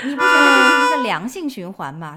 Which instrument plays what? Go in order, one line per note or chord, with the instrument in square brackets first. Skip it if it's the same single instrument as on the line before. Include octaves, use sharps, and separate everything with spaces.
[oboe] D4 [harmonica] B4 [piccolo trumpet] F6